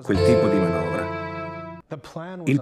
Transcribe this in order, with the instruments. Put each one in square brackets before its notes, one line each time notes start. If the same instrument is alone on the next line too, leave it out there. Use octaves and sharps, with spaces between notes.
[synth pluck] F#2 D3 E3 [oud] F3 [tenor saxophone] E4 [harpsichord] F4 A4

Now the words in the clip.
quel tipo di manovra. Il